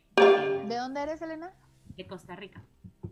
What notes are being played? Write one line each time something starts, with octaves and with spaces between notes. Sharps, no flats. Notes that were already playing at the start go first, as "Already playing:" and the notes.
G4 D5 F5